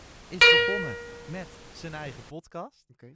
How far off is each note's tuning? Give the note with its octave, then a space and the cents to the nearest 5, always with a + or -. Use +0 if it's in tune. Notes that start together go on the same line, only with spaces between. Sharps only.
A#4 +30